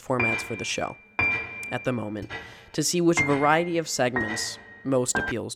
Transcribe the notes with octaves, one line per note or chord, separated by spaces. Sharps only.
D7
D7
C7
A#6
G6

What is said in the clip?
formats for the show at the moment to see which variety of segments most appeals